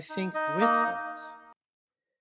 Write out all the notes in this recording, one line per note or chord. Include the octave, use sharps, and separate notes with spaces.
D#4
D#4 D#5
A#3 D#5